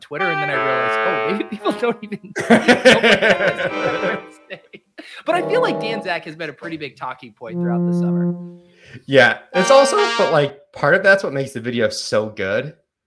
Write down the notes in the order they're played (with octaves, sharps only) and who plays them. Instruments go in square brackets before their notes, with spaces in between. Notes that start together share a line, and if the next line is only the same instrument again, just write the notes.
[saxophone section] G4
A2
G#3
[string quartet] F4
D#4 G4 A4 B4 C5 D5
[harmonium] D#3 E3 G3 C#4
[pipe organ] F3
[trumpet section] A#3 G5
A#3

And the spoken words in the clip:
Twitter, and then I realize, oh, maybe people don't even. know what that is referencing. but I feel like Dan Zach has been a pretty big talking point throughout the summer. Yeah, it's also, but like part of that's what makes the video so good